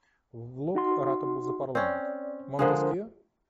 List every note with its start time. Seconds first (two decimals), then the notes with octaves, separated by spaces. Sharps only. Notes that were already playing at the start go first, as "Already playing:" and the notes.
0.75 D#4 F#4 C6
1.75 C4 C#4 D5
2.59 D3 F3 G#3 D4 A#4 C5